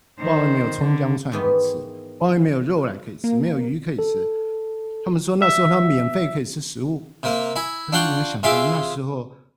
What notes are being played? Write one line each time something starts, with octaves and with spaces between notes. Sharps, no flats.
D#3 C5
D3
G#2 D#3 E3 B3
A#3
A4
E5
C3 A#3
E4 G#5
D4 F4 F#5 G5 C6 C#6
C3 F4 G#4 E5 C6 D6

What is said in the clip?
抱怨没有葱姜蒜可以吃，抱怨没有肉来可以吃，没有鱼可以吃。他们说那时候他免费可以吃食物，可他没有想到那时候，